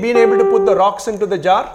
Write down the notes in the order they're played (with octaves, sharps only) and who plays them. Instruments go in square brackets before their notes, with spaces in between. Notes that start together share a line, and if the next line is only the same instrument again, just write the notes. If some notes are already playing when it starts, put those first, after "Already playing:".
[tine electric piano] G4